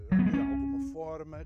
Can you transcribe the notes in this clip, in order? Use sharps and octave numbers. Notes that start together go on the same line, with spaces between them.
F#3
B3
G#3
C#4